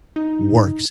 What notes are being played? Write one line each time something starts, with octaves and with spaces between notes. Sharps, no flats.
D#4